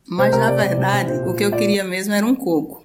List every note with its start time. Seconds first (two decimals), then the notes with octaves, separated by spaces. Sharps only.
0.18 C3 C5
0.33 C3 A#4
0.48 C3 D5
0.63 C3
0.77 C3
0.93 C3
1.08 A#2 C5
1.23 A#2
1.37 A#2
1.52 A#2 D5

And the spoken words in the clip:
Mas na verdade, o que eu queria mesmo era um coco.